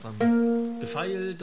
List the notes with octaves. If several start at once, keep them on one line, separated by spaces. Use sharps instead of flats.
A#3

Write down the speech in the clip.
dran gefeilt